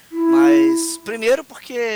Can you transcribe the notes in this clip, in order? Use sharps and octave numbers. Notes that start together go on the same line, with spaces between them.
E4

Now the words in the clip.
Mas primeiro porque